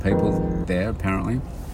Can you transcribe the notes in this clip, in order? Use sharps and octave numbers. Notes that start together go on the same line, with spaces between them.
F2 D#3 G#3 B4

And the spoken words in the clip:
people there apparently,